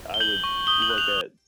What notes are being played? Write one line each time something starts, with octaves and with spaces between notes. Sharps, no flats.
G7
G6 F#7
C#6
D#6 G7
F#7
F#6
F7